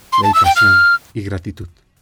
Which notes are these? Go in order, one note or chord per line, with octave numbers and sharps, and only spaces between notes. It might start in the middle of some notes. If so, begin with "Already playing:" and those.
C6
A5
E6
G5
F6